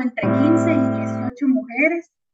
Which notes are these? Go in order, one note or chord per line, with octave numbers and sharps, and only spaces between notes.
A2 G3 C4 E4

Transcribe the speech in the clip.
entre 15 y 18 mujeres